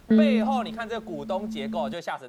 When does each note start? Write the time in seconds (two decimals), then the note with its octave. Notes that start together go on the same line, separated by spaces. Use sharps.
0.10 A3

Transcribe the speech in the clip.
背后你看这个股东结构就吓死。